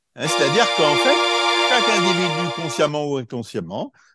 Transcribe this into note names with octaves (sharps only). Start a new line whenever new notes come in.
F4 A#4 D5 F5 G#5 D6